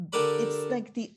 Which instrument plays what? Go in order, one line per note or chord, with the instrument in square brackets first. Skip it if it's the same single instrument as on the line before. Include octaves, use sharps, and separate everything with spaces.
[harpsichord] D3 G4 A4 A#4 D5 B5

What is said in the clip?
it's like the